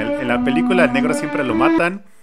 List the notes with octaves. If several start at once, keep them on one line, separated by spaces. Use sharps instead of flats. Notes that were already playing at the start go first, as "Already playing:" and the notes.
Already playing: D4
B3
D4
E4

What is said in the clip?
En, la película el negro siempre lo matan,